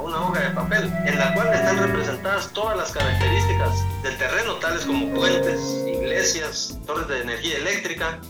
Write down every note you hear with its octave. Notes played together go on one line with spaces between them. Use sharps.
E3 F#3
E5
A#2 G3 C#4 F#4 G#4
F#1 A5
A#4
C#4 D#5
C#3 B3 A#4 C5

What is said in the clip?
una hoja de papel, en la cual están representadas todas las características del terreno, tales como puentes, iglesias, torres de energía eléctrica.